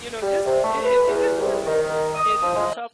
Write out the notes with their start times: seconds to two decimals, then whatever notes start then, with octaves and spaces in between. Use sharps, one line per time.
0.22 G3
0.46 C3
0.63 A3
0.84 B4
1.07 E2
1.38 C2
1.67 D#3
2.15 D#6
2.42 F3
2.55 G#3